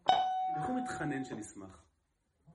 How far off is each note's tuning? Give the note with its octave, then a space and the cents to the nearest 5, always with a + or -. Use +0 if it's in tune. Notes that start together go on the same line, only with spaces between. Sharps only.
F#5 +20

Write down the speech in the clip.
איך הוא מתחנן שנשמח?